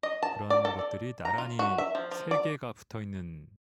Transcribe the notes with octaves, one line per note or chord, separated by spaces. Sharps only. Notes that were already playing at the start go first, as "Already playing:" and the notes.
D#5
A5
D5
A4
D5
A#5
F4
F#4
E5
F3
F3
D5